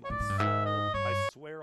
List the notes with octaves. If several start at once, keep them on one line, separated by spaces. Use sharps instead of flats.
C#5
A2 D5
G#2
G2
G#2 E5
D#5
G2 C#5